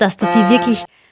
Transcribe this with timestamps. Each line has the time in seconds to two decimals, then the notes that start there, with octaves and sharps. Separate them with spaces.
0.22 F3